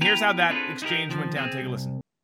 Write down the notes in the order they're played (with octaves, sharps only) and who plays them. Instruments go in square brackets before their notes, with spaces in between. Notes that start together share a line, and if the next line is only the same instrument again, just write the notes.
[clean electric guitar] B3 E4 G4 B4 G5 A#5
C4 D4 F4 G#4 A4 B4
D#4 E4 G4 A#4
D#3 F3
C4 G#4
C2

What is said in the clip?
Here's how that exchange went down. Take a listen.